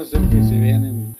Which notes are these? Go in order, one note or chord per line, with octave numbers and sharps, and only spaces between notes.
F#3
A#2
A2